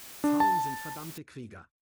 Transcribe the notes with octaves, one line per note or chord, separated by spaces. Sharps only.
D4
A5